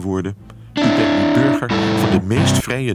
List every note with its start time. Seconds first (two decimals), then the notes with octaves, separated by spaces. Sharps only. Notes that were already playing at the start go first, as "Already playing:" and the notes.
0.77 D4 E4
1.71 A2 G3 E4 A4
2.36 G2 C3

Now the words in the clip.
woorden: U bent nu burger van de meest vrije